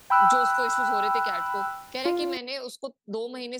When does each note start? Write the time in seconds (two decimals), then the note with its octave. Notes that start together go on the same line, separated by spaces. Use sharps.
0.10 G5 B5 E6 F#6
2.05 F4